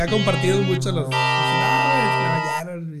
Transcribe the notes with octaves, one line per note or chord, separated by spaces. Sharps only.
C3 C#4
G4 A#4 D#5 A5 B5